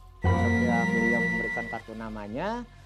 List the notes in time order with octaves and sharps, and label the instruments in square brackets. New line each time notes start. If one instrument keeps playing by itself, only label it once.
[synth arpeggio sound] F#2 F#5 B5 [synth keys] F3 G3 A#3 [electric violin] A#4 [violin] B6